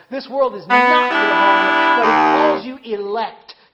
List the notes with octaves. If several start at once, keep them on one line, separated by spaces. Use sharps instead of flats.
B3
G3 B3 D4 E4
D#2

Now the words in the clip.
This world is not your home, but he calls you elect